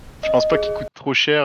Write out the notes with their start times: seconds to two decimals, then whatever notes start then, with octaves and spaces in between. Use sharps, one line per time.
0.23 D#5
0.51 G#4